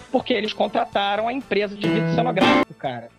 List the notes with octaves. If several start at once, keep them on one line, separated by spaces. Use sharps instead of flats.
E3
C4 D4 F4 G#4 A4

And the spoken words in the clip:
Porque eles contrataram a empresa de vidro cenográfico, cara.